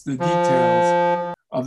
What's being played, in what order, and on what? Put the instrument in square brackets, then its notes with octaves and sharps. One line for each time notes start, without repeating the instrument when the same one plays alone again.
[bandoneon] F3